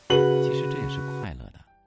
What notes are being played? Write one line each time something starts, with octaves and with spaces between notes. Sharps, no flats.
C#3 F#4 B4 F#7